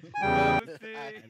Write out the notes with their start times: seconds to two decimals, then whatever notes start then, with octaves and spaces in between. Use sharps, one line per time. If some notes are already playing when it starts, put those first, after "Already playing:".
0.15 G#5
0.21 E2 C#3 G3 G5